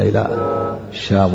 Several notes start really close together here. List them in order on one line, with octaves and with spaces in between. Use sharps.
E2 A#2 F#3 C#3 A3